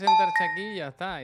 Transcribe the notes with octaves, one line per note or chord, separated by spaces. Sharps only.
A5
A#6